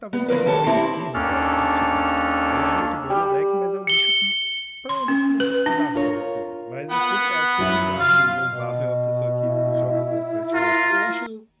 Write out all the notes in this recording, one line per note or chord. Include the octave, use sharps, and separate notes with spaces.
B3
D3 F3 A#4 B4
D#3 G4 A4 C#5 A5
C4 E4 G4 C#5
D#2 C#4 D4 A4 F6
G3
C#7 G7
C6
C#4
B4
D4
F4 A#4 C#5
B3 F#5
F#2 F#3 E4
C#3 F#3 F4 F5
B2
E4
F4 A#4